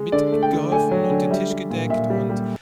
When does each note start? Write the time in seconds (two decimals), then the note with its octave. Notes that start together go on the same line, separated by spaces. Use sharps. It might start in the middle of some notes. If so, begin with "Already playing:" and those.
Already playing: G#3
0.12 D3 D5
0.32 A3
0.42 G5
0.52 D3
0.72 A3 G#5
0.92 F#3
1.11 D3
1.31 G3 E5
1.51 G3
1.70 A#2
1.90 A#2 E5
2.10 G3
2.30 G3